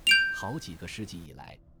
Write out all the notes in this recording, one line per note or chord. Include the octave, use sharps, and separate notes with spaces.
G6 D7 F7